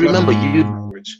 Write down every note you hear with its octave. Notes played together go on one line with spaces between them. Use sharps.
G#2